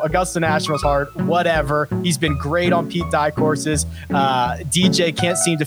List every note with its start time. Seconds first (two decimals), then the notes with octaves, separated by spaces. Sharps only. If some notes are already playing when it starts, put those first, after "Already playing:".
Already playing: F#6
0.10 A1
0.46 A2 F#3
0.66 C#6
0.74 D#6
0.82 A1 E6
1.19 A2 F#3
1.55 A1
1.91 A2 F#3
2.28 E2 D#6
2.64 B2 F#3 A3 C#4
3.00 E2 C#6
3.37 B2 F#3 A3 C#4
3.73 E2
4.10 B2 F#3 A3 C#4
4.46 E2
4.82 B2 F#3 A3 C#4
5.19 A2 F#5
5.30 E5
5.41 F#5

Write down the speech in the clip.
Augusta National's hard, whatever. He's been great on Pete Dye courses. Uh, DJ can't seem to